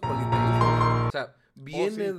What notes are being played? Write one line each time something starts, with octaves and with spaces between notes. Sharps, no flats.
A#1 A#5
A#1 A#5
A#5
D#3 C6
C6